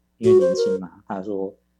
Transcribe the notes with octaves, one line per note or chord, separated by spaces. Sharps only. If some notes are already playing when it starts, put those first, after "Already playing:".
F#4
C5
A#4